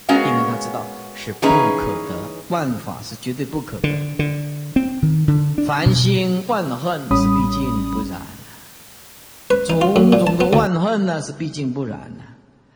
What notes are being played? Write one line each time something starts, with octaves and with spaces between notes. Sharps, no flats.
G#3 B3 C#4 F#4 A#4 F5
E3 A#3 C#4 D#4 G#4 B4
D3
D3
C4
D#3
D3
D4
B2
A1 G3 C#4 B5 D#6
B4
D#4
F4
F#2
A#2
A5
B3
D2